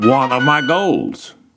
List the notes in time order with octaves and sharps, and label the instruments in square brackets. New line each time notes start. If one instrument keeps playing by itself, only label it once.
[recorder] D#6
C6
A#5
B5
F#6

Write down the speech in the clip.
one of my goals.